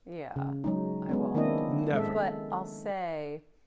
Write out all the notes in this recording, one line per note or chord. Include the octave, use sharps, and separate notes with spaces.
C#3
F#3 G#3 D#4
G#3 B3 C#4
D#3 A#3 C4 D4 E4 D#5
G#3 A4 E5